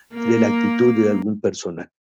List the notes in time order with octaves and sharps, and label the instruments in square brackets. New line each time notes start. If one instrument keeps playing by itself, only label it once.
[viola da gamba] A#3